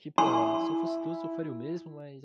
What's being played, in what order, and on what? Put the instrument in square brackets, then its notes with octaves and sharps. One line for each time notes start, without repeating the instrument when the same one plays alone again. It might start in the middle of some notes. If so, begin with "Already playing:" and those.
[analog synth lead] E4 [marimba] G#5 [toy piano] C6